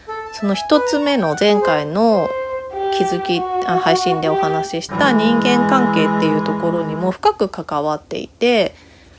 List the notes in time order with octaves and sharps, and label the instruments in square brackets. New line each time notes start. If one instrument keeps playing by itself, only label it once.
[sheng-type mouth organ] A4
A5
E5
G#5
B4
A#5
C#6
G5
F#5
G#4
C5
[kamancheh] C5
G4
F#4
G4
[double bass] E3 G#3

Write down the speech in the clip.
その一つ目の前回の気づき配信でお話しした人間関係っていうところにも深く関わっていて